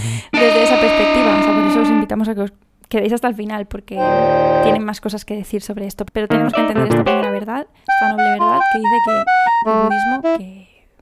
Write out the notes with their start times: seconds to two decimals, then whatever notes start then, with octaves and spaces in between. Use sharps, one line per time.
0.34 D4 D#5
3.97 D#2 A#2 D#4 C5 G5
6.30 D#3 A#3
6.53 D#4 D5 E5
6.75 C3 A3
6.90 A#2 D3 D4
7.06 G4 C5 C#5 F#5
7.23 B4
7.89 G5
8.18 F#5
8.39 F4
8.60 G5
8.84 A#5
9.07 E5
9.27 F#5
9.47 A#5
9.66 A3
9.91 G5
10.24 E4